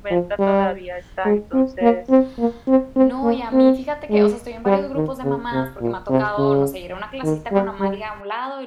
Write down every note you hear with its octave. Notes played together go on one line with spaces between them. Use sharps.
F3
G3
G#3
C4
A#3
C4
A#3
C4
C4
A#3
C4
G#3
G3
D#3
C#3
C3
A#2
C3
C#3
D#3
G3
G3